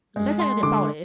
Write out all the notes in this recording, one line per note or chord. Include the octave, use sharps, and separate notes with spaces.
G#3
C6
D3 D6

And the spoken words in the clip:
但这样有点暴雷。